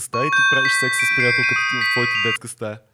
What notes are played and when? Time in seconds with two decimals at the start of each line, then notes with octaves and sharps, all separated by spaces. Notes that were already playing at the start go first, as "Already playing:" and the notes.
0.14 C#6
0.33 G6
0.65 B6
0.99 D7
1.20 C7
1.43 D#7
1.56 D#6
1.81 B6
2.15 F7